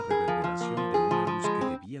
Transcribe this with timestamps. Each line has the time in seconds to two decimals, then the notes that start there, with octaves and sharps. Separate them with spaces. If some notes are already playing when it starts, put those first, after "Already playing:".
Already playing: A#4
0.10 G#4
0.28 F3
0.44 F3
0.61 A#3
0.77 F3
0.94 G#4
1.11 F3
1.27 F3
1.44 G#3
1.61 C4